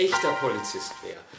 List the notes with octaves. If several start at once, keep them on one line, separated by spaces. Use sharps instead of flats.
G5 A#5 C6 F6 B6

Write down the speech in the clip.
echter Polizist wäre,